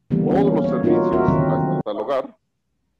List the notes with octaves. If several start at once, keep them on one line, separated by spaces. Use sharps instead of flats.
D3 E3 G3 A#3 B3
A#3 C#4
C#5
A#3 D#4 F4 F#4 A#4
C4 F#4 A#4 E5
D3 D#3 F#3 C4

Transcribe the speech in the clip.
todos los servicios hasta el hogar